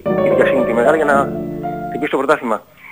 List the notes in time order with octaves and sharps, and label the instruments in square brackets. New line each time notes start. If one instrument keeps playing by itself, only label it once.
[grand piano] G#2 D#3 F#3 D5
C#5
C5
C#5
D5
E5
D2 D3 F3
F5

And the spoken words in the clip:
η διασύνη τη μεγάλη για να χτυπήσει το πρωτάθλημα.